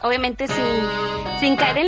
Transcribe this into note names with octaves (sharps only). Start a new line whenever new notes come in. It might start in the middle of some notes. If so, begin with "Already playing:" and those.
C2 G#3 D#4
F#4
D#2 C3 G#3 C4